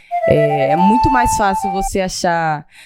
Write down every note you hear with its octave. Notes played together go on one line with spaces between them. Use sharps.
F5
E5
E5
G5
E5
G5
A5
A5
G5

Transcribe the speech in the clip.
é, é muito mais fácil você achar